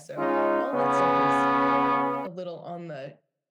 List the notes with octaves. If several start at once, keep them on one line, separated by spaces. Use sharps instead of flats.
G#3 C#4 D#4 F4
C#3 B3 C#4